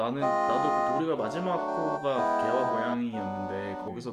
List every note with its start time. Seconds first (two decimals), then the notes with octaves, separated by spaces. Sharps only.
0.21 G#3 C4 F4 D#5
1.18 F#3 A3 D4 F#4 F5
1.57 F#5
1.67 G5
2.16 G#3 B3 E4
3.12 F#3 B3 D4 F#5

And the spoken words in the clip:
나는 나도 그 우리가 마지막 호가 개와 고양이였는데 거기서